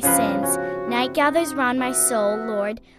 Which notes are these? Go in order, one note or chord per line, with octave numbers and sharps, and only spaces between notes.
C#3 E3 F3 D4 A#4 B4
C#4 F#4
D#4
B3 F#4 E5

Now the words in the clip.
sins. Night gathers round my soul, Lord.